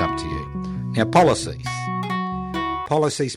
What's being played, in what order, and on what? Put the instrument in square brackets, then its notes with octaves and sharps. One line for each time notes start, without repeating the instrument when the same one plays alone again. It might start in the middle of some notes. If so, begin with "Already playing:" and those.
Already playing: [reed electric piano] E4 [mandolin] F#4 B4
[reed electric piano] C#2
C#2
F#3
B2
E4
C#2
B2
[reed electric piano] B2 [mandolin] F#4
[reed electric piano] F#3
[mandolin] G#4
[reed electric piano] F#3 [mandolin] F#4
[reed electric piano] C#2
[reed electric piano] E4 [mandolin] F#4 B4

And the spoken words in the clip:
up to you. Now, policies. Policies,